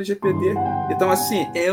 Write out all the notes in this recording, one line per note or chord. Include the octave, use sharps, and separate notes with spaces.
G2 E3 G#3 C6
F#5
G5
G#5